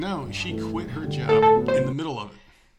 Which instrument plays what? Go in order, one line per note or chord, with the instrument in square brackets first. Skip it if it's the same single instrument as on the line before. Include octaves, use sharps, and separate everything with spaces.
[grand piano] G2
E3 A3 E4
G2
D3 G3
[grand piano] A2 [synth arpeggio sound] A4
[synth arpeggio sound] A4
[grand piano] F#3 B3
[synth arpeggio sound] C5